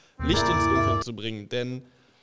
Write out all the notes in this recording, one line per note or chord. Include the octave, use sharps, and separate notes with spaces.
D#2 C3 A#3 C4
G2 E4 G#4 A#4 D5
E5